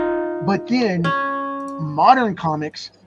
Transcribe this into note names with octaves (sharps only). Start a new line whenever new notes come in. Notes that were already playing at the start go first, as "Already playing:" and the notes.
Already playing: D#4 F4
C#4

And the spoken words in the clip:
But then modern comics,